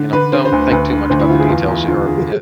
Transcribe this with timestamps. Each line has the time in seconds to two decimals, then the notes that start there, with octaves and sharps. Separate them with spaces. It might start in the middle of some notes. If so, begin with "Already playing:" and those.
Already playing: D3
0.13 D3 B4
0.32 D3 C5
0.45 C5
0.52 D2
0.71 D2 B4
0.91 D3
1.10 D2 C5
1.19 E4
1.29 D3 F4
1.39 G#4
1.48 E2 F4
1.68 E2 E4
1.87 D3 F4
2.06 D3 G#4